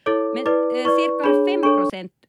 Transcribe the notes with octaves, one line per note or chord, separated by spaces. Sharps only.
E4 A4 C#5 D6
E4 B4 D5 D6
E4 B4 D5 C#6
D4 G#4 C#5 B5
D4 A4 C#5 C#6